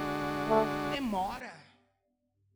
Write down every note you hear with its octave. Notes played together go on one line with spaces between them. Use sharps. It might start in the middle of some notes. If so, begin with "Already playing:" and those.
Already playing: D3 G#3 D4 F#4
A3